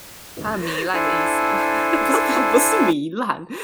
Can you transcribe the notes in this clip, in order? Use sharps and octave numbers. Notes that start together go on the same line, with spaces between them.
D4 E4 A4 C5 G#5